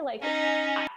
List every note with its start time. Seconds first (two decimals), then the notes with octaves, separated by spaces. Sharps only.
0.21 C#4 D#4